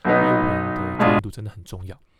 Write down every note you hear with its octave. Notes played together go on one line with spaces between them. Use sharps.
B1 B2 B3 D#4
B2 G#3 D4 F4